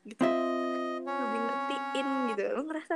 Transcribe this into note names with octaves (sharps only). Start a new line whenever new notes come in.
C4 F4 D#5 E5
C#4 C#5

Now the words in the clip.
gitu. Lebih ngertiin gitu. Lo ngerasa